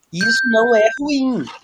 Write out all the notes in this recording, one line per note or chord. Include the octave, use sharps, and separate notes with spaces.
G6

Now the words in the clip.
E isso não é ruim.